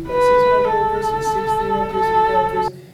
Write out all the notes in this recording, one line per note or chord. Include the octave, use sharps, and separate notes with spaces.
B4
A4
A4